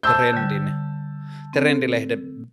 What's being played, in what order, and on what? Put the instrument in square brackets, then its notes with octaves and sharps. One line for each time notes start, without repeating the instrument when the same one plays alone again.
[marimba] C5 C6 D6 [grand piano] A5 E6 G6
[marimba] D3 G3
C4 A4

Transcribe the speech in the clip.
trendin, trendilehden